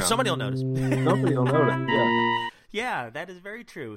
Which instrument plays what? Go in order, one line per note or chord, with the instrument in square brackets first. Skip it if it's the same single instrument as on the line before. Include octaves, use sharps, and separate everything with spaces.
[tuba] C3
[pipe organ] E4
[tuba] A#2 [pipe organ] A#5 B5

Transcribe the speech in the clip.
somebody will notice. Somebody will notice. Yeah. Yeah, that is very true.